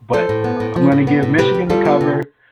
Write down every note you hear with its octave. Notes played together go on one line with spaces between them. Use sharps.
F3 A4 C5
A2
B3
A2
F3
A2
B3
A2
C3 G4 B4
D2
G3 F4 A4
B3
C3